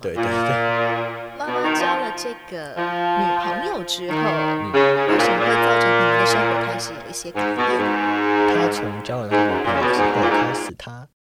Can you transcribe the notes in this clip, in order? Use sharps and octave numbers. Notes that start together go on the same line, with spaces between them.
A#2
B2
D#3
F3
F3
D#3
C#3
C#3
G#2
A#2
A#2
G#2
B2
G#2
G#2
F#2
A#2
C#3
B2
G#2
G#2
A#2
G#2